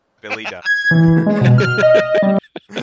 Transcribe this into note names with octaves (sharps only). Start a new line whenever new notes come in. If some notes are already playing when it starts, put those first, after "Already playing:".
G#6
E3
G#3
B2
F6
D#5
G3